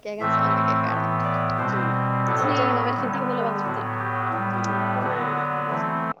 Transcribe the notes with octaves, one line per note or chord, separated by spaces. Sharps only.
A2 E3 A3 C4 E5
A2 E3 B3
D5
B2 G3 C4 C5
A2 F#3 B3 A4
D3 G3 B3
A2 F#3 B3 F#4
G4
A2 G3 B3
G4
D3 F#3 B3
E3 A3 C4 E4